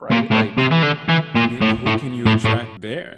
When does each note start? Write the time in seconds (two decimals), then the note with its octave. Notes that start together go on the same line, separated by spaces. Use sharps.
0.12 A#2
0.31 A2
0.58 C3
0.72 E3
0.83 D3
1.09 E3
1.36 A#2
1.62 A2
1.87 A2
2.26 A2
2.45 A2